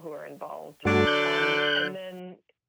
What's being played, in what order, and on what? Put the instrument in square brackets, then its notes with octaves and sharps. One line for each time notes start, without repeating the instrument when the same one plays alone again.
[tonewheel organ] G2 A3 F#4 [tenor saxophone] D3 [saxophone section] F#3 D4 D5
[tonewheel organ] F#6 G6